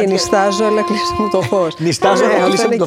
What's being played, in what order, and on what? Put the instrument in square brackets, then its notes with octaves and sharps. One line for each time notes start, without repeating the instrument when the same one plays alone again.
[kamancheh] F4 C6
[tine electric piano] F#4 B4 C5
[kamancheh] G5 D6